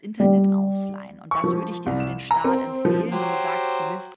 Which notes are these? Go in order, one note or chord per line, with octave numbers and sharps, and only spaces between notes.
G3
C#6
F3
C2
E7
A#5
C4
F3
F#3 G4 C5